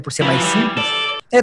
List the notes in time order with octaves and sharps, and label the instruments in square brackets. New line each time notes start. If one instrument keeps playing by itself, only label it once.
[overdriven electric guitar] F3 F#3 [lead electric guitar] E4 B4
[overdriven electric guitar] G3
[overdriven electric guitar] A4 [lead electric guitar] D5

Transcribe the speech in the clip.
por ser mais simples, é